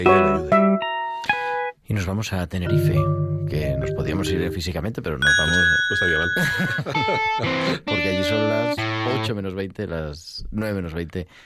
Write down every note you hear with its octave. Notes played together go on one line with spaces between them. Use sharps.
G3 F#4 B4 C#5 E5
G3 E5
A#5
B4 G#5
G2 D3 D#3 F4
C#5 D6
D#5
G4
D#4
G4
F#6 G#6
A4
E3 C4
D4
A2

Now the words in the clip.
ella y le ayude. Y nos vamos a Tenerife, que nos podíamos ir físicamente, pero nos vamos No estaría mal. porque allí son las 8 menos 20, las 9 menos 20